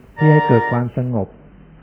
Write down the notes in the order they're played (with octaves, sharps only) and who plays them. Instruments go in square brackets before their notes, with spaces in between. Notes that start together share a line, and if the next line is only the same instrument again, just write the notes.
[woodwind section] D3 A#4 D5 A#5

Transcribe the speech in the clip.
ที่ให้เกิดความสงบ